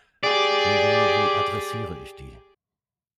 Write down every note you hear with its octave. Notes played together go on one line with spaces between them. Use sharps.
G4 G#4 D5